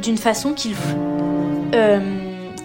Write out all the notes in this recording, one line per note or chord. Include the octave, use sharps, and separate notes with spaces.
D3 F3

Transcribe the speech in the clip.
d'une façon qu'il euh,